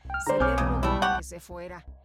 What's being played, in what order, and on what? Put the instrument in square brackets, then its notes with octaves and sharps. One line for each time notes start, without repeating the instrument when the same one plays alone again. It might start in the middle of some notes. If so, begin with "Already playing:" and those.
[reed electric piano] G5 F6
[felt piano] D3 C5 [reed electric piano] D5 A#5
[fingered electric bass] B1 [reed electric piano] C4 G#5 D6 [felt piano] C#5 F6 G6
[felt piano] E1 D#6 [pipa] C#3
[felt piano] G3 [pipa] A3 E4
[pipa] G4 F#5 [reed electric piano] A5 [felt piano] C#6 D6 G6